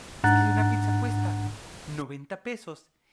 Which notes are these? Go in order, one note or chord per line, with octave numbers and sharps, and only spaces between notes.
G#2 D4 F#5 A#5 F#6 A6